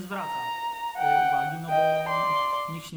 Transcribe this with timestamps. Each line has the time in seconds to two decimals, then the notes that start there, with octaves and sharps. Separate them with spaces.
0.15 A#5
0.98 F#5 G5
1.70 D#5 G5
2.08 D5 C6